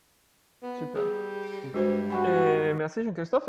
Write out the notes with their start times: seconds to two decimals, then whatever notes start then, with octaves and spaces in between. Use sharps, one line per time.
0.62 B3
0.95 G3 G4 G#4
1.74 G2 G#3 F#4 C5
2.10 G3 F#4 G#5 B5